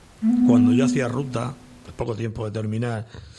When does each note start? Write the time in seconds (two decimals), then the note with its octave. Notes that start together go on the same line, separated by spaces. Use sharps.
0.22 A3
0.29 B3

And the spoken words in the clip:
Cuando yo hacía ruta, pues poco tiempo de terminar